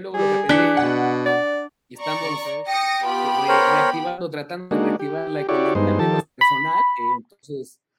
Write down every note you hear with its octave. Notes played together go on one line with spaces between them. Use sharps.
G3 G#4
E3 D4 F#6 B6 C#7
B2 F#5
D5
D5 A#5 C#6
G5 D#6 A#6 C#7
B3 F4 G4 B5
A#4 C5 C#5
G#3 A#3 D4 D#4 F#4
G4
E4 F#4 G4 C#5 D5
G2 G#3 B3 D#4 C5
D#3 F3 G4 A4 A5
B5